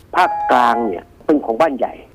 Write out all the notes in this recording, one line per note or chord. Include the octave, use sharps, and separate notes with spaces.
G#5
E5
G#5
F5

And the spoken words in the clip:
ภาคกลางเนี่ยเป็นของบ้านใหญ่